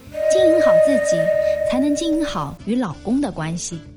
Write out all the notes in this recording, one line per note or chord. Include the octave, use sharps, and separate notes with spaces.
D5 D#5